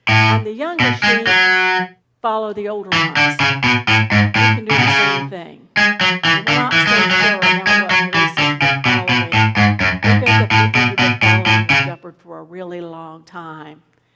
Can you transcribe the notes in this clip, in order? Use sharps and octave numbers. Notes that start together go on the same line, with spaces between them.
A2
B2
G#3
F#3
E3
D3
C#3
B2
A2
G#2
A2
C#3
B2
C#3
G#3
F#3
E3
D3
E3
G#3
F#3
F#3
G#3
F#3
G#3
F#3
E3
D3
C#3
B2
B2
A2
G#2
F#2
G#2
A2
A2
B2
B2
A2
A2
C#3